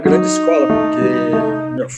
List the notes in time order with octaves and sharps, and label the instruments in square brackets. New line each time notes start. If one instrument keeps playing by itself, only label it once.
[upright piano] F#3 [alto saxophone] D#4
[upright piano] A3
G3
A3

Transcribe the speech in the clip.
grande escola, porque meu,